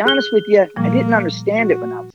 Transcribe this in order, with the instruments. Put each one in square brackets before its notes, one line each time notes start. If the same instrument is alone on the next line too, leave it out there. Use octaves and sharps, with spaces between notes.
[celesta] G#4 F#6 G7
[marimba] A#2 F3 G3 [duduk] A#3
[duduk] F#4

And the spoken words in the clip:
honest with you, I didn't understand it when I was